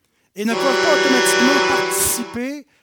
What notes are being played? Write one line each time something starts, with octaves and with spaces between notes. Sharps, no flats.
E3 F#3 G3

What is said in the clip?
et ne peuvent pas automatiquement participer